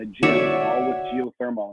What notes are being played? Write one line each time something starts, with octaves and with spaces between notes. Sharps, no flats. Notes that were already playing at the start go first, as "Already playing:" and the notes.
F#4 C#5 D5 E5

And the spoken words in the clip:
a gym, all with geothermal